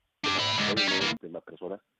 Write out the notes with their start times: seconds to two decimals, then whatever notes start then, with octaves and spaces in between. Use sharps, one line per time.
0.24 D4 G4
0.38 A4 B5
0.57 G#2 D3
0.77 G3
0.88 C#4 D#4
1.01 E3 A#3